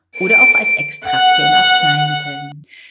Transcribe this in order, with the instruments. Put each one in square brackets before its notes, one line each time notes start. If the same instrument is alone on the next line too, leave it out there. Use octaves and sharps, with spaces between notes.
[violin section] D7
F#5